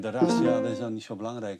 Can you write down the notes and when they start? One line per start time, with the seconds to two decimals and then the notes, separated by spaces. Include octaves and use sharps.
0.21 F3
0.29 A#3
0.37 E3
0.45 C4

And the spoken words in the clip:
de rest, ja, dat is dan niet zo belangrijk.